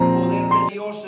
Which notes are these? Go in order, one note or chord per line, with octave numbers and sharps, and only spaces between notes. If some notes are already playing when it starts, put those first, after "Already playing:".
Already playing: A#2 F3 C4 A#5
C6